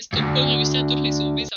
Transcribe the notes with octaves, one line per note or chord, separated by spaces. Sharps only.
D2 G2